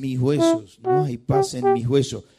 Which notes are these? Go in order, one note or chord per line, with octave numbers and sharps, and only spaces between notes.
E4
F#4
G4
G4